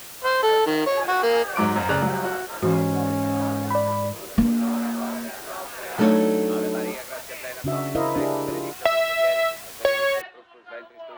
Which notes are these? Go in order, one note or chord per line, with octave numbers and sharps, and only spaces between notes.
C5
A4
D#3
C#5
F#4
A#3
G#2 F#3 D6 D7
F#2 A#5
D1 C#3 D5 A#5 F#6
F#3 G3
F#4
G#2 E3 C#4 F#4
D5 B5
A#3 D4
F#3 A3 D4 D#4 A4 C#5
C#3 D4 F#4 E5
E4 A#4 C5 D#5 F5
D4 E4 G4 G#4
F4
E5
C#5